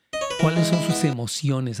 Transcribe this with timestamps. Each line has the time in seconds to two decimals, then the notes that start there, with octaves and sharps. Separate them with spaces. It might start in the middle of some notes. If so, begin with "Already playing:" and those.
0.13 D#5
0.21 C#5
0.30 B4
0.39 E3 A#4
0.56 G#3
0.73 E4
0.90 B3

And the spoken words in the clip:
¿Cuáles son sus emociones?